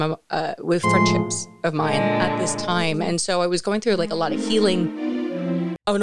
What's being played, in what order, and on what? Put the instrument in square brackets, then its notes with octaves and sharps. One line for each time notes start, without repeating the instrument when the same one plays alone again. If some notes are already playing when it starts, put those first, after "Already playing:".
[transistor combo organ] A2 F3 G#3 [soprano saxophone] C6
[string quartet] A#2 D3 G#3 D4
[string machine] G#3
[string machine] A3 C4 A#4 [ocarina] D#4
[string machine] B3 F4 D5
[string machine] F3 C4 E4 [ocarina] C#5